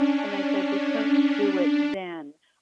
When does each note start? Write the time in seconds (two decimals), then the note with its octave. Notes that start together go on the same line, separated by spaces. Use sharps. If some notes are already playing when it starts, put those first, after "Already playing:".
Already playing: C#4 D4
0.40 C#4
1.34 D4